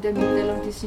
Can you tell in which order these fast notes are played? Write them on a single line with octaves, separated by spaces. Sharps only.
C4 D#4 G#4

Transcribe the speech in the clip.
der Mitteilung, die sie